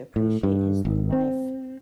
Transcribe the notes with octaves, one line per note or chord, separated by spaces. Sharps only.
A2
G2
G#1
C4